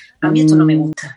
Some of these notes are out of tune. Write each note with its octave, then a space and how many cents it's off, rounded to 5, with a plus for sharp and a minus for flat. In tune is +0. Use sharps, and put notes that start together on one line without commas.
D#3 +0